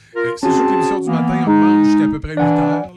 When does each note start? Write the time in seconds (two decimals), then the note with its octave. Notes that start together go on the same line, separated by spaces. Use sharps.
0.15 F4 A#4
0.43 C4 C#4 F#4 G#4 A5
1.06 E3 A#3 B3
1.47 G#3 D#4
2.37 E3 D4 D5 F#5 G#5